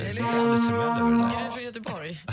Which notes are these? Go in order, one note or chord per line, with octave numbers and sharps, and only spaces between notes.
A#3